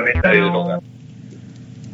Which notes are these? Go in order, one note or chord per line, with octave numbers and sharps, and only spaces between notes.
E2
F#3
F3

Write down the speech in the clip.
venta de droga.